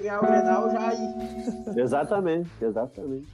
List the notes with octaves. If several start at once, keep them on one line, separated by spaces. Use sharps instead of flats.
A3 A#3 F#4 E5 F#5